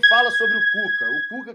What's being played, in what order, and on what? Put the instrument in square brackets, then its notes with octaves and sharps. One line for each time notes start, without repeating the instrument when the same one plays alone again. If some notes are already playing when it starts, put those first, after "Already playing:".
[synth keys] G#6